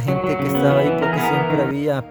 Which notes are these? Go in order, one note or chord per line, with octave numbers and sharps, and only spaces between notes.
F#3
F#3
C#3
B3
E3
E3
E3 A#4
B3 G#4
A#4
E3
D#3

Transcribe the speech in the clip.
gente que estaba ahí, porque siempre había